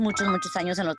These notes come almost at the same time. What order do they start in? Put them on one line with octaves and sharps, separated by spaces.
C#7 E6 G6 C7 D#6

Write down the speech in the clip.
muchos, muchos años, en los